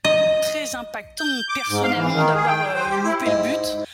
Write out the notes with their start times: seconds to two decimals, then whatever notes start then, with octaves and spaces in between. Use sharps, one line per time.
0.05 D#5
1.19 G6
1.49 D6
1.69 G#2
1.83 F5
1.96 E3
2.13 D#3
2.35 G#4
2.46 G5
2.75 C5
2.90 G4
3.04 E4
3.26 G#2